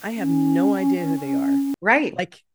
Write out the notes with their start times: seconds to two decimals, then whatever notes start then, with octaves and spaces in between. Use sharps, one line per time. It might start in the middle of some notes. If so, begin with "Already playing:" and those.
0.17 C#4